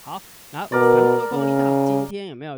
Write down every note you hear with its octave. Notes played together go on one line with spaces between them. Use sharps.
B2 A#4 D5
C#3